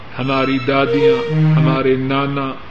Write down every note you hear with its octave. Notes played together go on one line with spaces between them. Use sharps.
E6
A#4
D#3